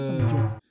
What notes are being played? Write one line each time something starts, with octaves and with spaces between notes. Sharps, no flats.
A2
A#2
A2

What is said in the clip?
Съм идиот?